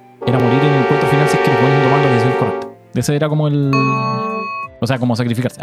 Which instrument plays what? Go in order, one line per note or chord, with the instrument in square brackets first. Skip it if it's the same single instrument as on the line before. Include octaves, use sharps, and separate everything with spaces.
[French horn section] A#3 C#4 F#4 G4 A4 A#4
[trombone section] G3 A3 [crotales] C#6